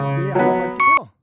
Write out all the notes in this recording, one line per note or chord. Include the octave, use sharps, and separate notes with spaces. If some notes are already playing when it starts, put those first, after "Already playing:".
Already playing: C#3
F#3 B3
C#6 C#7